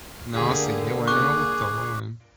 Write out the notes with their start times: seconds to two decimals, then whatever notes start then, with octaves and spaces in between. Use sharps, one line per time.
0.35 D3 A#3 G4 G#4
1.07 G#4 C#6 D6 F#6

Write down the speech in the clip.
No sé, weón, no me gustó, weón.